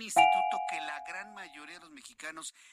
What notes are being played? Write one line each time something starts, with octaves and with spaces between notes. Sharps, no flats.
F5 F#5 G#5 D7 F7